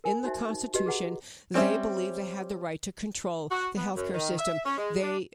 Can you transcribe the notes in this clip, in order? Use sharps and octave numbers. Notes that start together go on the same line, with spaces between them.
A#4 G#5
D#4 F#4 C5 E5
D#4
F#4 G4 B4 D#5
G#4 B4 F#5 A#5
G3 C4 C#4 C5 E5
F#4
B3
F#2
D#3
E5
C#4
G#3
D4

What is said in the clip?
in the Constitution they believe they had the right to control the healthcare system. They,